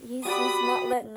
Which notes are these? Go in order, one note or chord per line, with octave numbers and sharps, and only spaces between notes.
G3 F#4 D5 B5 D#6